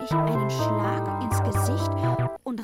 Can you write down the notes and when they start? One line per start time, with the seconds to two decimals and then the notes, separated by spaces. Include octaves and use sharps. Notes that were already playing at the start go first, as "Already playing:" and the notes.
Already playing: A4 E5
0.11 D#3 E4
0.35 C3 C5
0.59 A2 D#4
0.84 G3
1.08 G2 G3
1.31 G2 G4
1.55 G2 G4
1.80 E4
2.02 B2 E4
2.19 B2